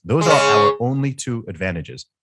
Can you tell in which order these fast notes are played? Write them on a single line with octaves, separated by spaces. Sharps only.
G#3 C#3 C#4